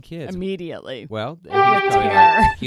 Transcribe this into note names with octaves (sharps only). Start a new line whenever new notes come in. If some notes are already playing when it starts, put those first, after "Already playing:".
G4
A5